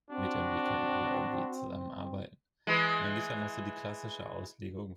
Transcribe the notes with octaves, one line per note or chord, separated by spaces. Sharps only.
C4 D4 F#4
E3 G#3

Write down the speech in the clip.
mitentwickeln oder irgendwie zusammenarbeiten. Und dann gibt's dann noch so die klassische Auslegung